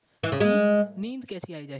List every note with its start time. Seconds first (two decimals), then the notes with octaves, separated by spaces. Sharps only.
0.23 E3
0.32 C#3
0.40 G#3